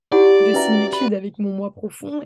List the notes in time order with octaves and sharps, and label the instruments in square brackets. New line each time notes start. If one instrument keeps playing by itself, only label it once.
[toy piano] E4 G4 C#5 F#5 B5 [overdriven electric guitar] D5
[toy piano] C#4 F#4 B4 E5 A#5
[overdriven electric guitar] B4